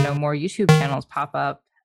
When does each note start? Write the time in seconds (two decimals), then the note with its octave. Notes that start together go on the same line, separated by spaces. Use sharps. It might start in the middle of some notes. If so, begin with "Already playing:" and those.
Already playing: C#3
0.69 D#3